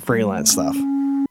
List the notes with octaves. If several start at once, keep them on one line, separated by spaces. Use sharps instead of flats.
G3
A3
C#4
C#4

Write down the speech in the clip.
freelance stuff.